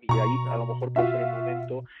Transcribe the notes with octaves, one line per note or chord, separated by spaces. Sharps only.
B2 A#5 C#6
F4 F#4 E5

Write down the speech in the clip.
Y ahí a lo mejor puede ser el momento